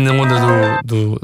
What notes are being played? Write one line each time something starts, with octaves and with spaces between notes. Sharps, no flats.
E5
D#4
B3
C5
A5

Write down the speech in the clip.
na onda do, do,